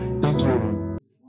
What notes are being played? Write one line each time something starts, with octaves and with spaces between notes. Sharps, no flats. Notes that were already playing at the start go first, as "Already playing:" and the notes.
Already playing: C#2 B2 F#3
F#2 E3 B3 E4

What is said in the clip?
thank you.